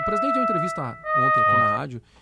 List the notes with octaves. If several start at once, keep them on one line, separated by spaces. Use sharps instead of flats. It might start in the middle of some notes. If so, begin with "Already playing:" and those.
Already playing: E5
D#5